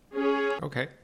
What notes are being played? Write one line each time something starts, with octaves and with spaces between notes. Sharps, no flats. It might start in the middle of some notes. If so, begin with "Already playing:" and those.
C#4 G#4 C#5